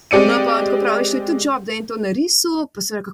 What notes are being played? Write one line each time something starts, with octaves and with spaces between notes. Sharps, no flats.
G#3 C4 G4 D5 C#7 D#7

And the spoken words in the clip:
No, pa tako pravi, to je tudi job, da je to narisal, pa se reče,